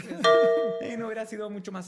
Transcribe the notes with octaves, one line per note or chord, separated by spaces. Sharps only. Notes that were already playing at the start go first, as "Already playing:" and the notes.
A#4 E5 D6 A#6